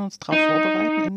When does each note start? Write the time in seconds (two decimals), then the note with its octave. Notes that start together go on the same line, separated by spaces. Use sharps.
0.32 D#4